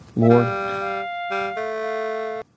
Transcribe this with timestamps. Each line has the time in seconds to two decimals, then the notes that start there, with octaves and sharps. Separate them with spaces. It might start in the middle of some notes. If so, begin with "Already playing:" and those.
0.21 E5
0.30 G3 F5
0.80 F5
1.31 G3
1.57 A3
1.82 F5